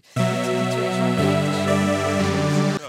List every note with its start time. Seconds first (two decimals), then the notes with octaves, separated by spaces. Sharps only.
0.16 B2 F#3 E5
1.17 G2 D3 G3 E5
1.68 D5
2.19 F#2 D3 G3